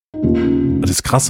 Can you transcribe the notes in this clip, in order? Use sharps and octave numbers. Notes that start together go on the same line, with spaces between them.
D#4
D#2 C#4 F4
C#3
F1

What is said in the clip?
Das ist krass.